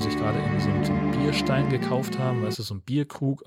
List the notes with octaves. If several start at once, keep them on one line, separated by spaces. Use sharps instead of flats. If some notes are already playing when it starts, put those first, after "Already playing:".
Already playing: D2 D3 G3 F#4
F4
A#2 F3 G#3 G4
F#4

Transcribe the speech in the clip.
sich gerade irgendwie so, ein, so ein Bierstein gekauft haben, weißt du, so ein Bierkrug